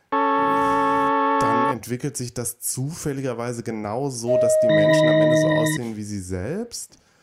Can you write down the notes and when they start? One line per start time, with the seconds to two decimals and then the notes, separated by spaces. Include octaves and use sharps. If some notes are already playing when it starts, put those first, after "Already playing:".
0.12 C#4 A4
4.28 D#5
4.69 D#3 B5 A#6